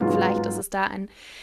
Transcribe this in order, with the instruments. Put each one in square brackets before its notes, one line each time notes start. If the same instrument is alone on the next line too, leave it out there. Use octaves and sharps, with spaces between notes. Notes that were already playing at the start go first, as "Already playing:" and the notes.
[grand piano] G#2 F#3 B3 F4 G#4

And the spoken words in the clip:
Und vielleicht ist es da ein,